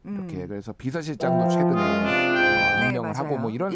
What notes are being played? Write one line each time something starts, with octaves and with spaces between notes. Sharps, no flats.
F3 B4 E5 G5
G#3 C#4 F4 D#6
C3 C4 D4 F4
C#2 G#2 G5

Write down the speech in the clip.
이렇게 음. 그래서 비서실장도 최근에 어 네, 임명을 네, 하고 뭐 이런 예.